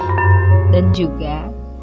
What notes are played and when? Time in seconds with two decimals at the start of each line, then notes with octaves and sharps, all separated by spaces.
0.01 F#2
0.09 G2
0.18 F#2